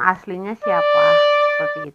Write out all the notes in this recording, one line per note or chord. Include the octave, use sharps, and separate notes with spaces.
D5